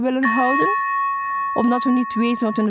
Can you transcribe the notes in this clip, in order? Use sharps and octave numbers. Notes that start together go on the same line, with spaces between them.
C#6 A6 A#6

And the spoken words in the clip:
willen houden, of omdat we niet weten wat we in